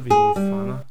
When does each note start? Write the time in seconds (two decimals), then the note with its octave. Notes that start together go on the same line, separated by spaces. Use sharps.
0.10 G#4
0.36 G3